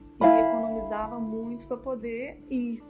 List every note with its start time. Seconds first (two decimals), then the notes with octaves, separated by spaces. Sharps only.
0.21 E4 F5 G#5 B5